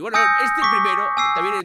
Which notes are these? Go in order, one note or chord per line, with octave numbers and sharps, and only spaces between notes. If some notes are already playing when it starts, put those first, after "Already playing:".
G#5 D#6 E6 G6 A#6 C#7
C#6 D6 B6
G#5 E6 C7